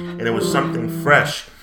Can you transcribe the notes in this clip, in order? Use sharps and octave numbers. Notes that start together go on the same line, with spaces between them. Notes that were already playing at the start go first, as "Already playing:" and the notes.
Already playing: F3
G3
F3
E3
D3